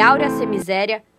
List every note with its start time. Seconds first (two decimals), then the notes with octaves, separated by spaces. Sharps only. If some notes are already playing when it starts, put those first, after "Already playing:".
Already playing: C3 E3 A3 C4
0.16 E3 A3 C4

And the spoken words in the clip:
Áurea Semiséria,